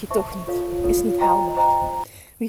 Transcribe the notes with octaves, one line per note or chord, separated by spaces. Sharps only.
C5 E5 A5 C#6
F4 A4 C#5 F5
F4 A4 C#5 F5
C5 D#5 G5 A#5
C5 D#5 G5 A#5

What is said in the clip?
je toch niet, is niet haalbaar. Wie